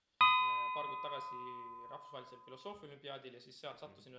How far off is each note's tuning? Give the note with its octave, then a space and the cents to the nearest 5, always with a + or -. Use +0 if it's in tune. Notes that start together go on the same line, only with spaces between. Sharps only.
B5 +45 D#6 +0